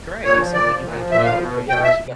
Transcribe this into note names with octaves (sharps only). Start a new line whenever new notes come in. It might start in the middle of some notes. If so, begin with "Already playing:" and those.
A#2 C#5
F3
A#2 D5
F3
A#2
F3
A#2 E5
F3 F5
B2
B2 G5
E5